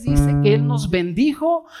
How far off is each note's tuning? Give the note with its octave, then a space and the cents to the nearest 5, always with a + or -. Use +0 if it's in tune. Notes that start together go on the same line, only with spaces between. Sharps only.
D3 -45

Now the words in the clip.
dice que Él nos bendijo